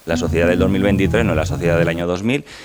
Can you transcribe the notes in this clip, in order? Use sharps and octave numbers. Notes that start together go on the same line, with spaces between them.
E1 B3
E2 C#3 A#3
E1 B3
E2 C#3 B3
E1 B3
E2 B2 G#3
E1 E3
E2 B2
F#1
F#2 C#3
F#1 D#3
C#3 E3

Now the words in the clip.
La sociedad del 2023 no es la sociedad del año 2000,